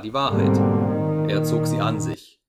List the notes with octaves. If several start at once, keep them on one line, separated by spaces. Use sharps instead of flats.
G#2 B2 D3 G3 A#3 C4
A#2 D#3